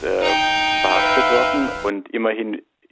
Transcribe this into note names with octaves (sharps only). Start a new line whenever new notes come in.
D#4 G5
B4 E5 F5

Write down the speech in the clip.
äh, verhaftet worden und immerhin